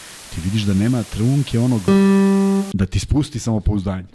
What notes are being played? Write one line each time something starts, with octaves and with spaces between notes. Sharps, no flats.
G3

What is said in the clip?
Ti vidiš da nema trunke onog da ti spusti samopouzdanje.